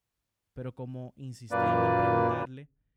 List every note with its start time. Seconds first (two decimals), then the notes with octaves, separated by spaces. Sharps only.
1.51 F#2 A#2 A#3 B4 D5